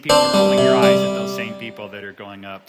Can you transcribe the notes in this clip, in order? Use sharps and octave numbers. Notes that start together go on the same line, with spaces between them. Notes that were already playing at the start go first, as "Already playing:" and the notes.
C4 D4 C5
G3
C3
G3